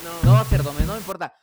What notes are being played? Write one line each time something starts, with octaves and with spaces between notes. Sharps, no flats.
B2
C#3
D#3